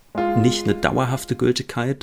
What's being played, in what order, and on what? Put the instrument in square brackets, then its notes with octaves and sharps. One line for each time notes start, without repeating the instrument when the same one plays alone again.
[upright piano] G#3 F4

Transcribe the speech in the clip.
nicht eine dauerhafte Gültigkeit.